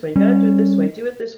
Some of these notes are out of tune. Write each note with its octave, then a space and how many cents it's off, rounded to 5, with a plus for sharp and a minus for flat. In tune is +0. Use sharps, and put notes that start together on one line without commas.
G3 +5 C#4 -20